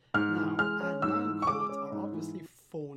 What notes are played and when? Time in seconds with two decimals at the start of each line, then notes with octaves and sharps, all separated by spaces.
0.14 G#2 F6
0.36 E3
0.58 G#3 F6
0.81 C#4
1.02 G#2 E6
1.25 E3
1.42 C#6
1.47 G#3 D6
1.69 C#4
1.92 G#2
2.13 E3